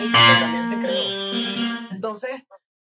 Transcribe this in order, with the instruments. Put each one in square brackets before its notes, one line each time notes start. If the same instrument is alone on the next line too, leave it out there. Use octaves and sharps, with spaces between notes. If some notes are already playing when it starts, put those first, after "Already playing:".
Already playing: [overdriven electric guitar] A#3
[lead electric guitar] A#2
[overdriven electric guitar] G3
A#3
G3
A#3